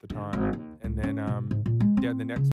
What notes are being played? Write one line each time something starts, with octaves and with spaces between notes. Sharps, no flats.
D3
G#1
D#2
C#2
C#4
B2
G#2
A#2
G#3
C4
C#3